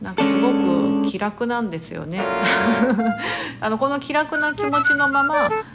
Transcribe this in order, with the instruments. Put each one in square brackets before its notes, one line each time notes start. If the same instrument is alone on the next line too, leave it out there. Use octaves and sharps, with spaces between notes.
[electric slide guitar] G#3 C#4 D4 A4
[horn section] F#3 G3 A3 A#3 C#4 F4
F5
[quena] F#6
G#4
E6
F#6
F#6
F6
D5
A4